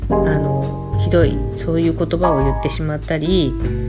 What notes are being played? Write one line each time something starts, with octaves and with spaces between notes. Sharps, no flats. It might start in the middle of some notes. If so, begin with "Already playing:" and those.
F#1 G4 G#4 D#5 G#5 C6
D#5 G#5 A#5 B5 C#6 D6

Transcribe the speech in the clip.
あのひどいそういう言葉を言ってしまったり